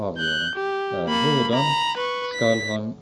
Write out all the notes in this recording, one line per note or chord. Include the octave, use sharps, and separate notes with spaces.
F#6 G6
G4
A#3 B5
A#5 B5
B4 C#6
B6